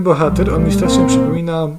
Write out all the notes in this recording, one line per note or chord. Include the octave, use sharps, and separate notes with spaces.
C2 A#2 F3 G3
G3 A3
C2 A#2 A#3 C4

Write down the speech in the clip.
bohater, on mi strasznie przypomina